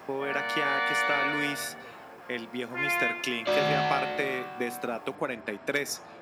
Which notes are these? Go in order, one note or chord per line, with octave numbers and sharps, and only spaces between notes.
A#3 D5 F#5
F4
F#4 D5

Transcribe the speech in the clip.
Puedo ver aquí a, que está Luis, el viejo Mr. Clean, que hacía parte de Strato 43,